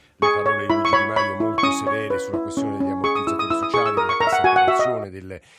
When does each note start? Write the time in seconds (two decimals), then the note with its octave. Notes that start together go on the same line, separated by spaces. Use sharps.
0.22 G#4 C#6
0.46 C#5
0.70 E4 B5
0.85 C#6
0.93 C#5 B5
1.16 C#5 B5
1.40 E4
1.58 C#6
1.63 C#4 D#6
1.87 C#5
2.10 B4
2.34 E4
2.57 C#4
2.80 C#4
3.04 G#4 C#6
3.15 D#6
3.27 E4 E6
3.39 D#6
3.50 E4 E6
3.63 D#6
3.74 G#4 C#6
3.86 E6
3.97 A#4 D#6
4.09 C#6
4.20 A#4 A#5
4.27 E5
4.33 F#5
4.44 F#4 G#5
4.56 F#5
4.68 F#4 E5
4.79 D#5